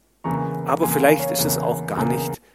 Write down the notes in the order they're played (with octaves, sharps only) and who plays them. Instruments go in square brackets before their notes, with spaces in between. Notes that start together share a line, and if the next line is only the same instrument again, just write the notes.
[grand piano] E2 C#3 E3 A#3 A#5 C#6
E2 C#3 E3 A#3 G#5 C6
F5 G#5
C#5 F5
E2 C#3 E3 A#3
E2 C#3 E3 A#3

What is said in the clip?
Aber vielleicht ist es auch gar nicht